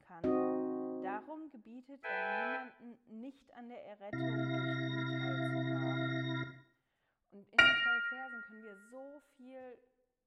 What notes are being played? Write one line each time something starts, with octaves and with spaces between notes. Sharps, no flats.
C4 D#4 F#4 D#5
A4 B4 E5 G5 G#5
C3 E4 F5 A#6
F6 A#6 D7 F7